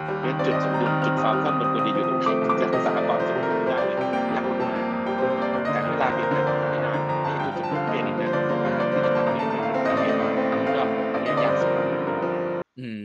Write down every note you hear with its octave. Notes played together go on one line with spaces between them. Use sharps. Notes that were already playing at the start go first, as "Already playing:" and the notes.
Already playing: D#2
G3
D#3
C4 D5
D#2 D#5
C5
G3 A#5
D#3 F6
C4 F6
D#2 D#6
G3 F6
D#3 D#6
C4 D#6
C2 D#6
F3
D#6
C3
A3 D6
C2
D6
F3
C3 D#5
A3
D5
C2
F3 C5
C3
A#4
A3
F2 C5
G3 D5
C3 G5
A#3 G5
F2
G3
C3 A5
A#3
F2
G3 G5
C5
C3
C5
A#3 D5
G1 D5
D3 D#5
F2 A#4
G1 A#4
G1 C5
A#4
D3 C5
F2 D5
G1
G1
D3 A#5
F2 A#5
G1 A5
G2 G5
F3 G5
A5
D3 F5
A#3 D#5
G2
F3
C5
D3 D5
A#3 C5
G2
F3 D5
D3 C5
D5
A#3 A5
A1 A#5
A5
A3
A5
A2 F5
C4 F5
A1 D#5
D5
A3 D#5
A2
C4
A1
A3 F5
A2
C4
A1 D5
D3 D#5
D5
G2 C5
F3 A#4
A1
D3
G2 A#4
F3